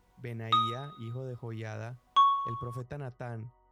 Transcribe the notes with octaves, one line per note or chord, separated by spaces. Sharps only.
D#6
C#6